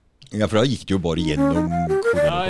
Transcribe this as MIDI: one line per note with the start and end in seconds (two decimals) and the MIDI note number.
1.14 1.32 63
1.35 1.54 61
1.54 1.66 63
1.70 1.88 77
1.88 2.01 67
2.03 2.14 70
2.15 2.27 74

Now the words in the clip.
ja, for da gikk det jo bare gjennom korona.